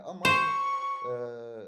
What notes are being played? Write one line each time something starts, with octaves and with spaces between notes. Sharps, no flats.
C5 C#6